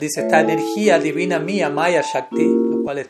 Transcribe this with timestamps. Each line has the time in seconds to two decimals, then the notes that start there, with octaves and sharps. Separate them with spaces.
0.16 A3 F4 B4 C#5 E5
0.42 E4 A4 G#5
0.84 D4 F#4 G#4
1.88 A5
2.31 A#3 C#4 E4 F4 G4 A#4